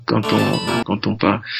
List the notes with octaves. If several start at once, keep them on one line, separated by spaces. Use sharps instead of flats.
D3 A3
A5
B5
C2 A#2 E4